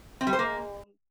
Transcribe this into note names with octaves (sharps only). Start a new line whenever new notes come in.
C4
G3
C5
A#3